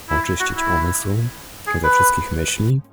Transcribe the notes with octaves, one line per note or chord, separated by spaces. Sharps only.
E4
F#4
E4
G#4
B4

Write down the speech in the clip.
oczyścić umysł ze wszystkich myśli